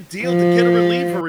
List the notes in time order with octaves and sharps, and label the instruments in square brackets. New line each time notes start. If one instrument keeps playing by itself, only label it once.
[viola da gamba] F3